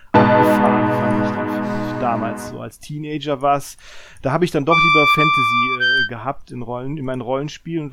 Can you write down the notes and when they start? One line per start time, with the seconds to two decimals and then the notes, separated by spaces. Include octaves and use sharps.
0.14 G#2 B2 B4 A5
4.70 D6
5.17 D6
5.80 G6